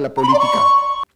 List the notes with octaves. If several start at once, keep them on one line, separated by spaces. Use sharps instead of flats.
A#5
B5
C6
D5
C#6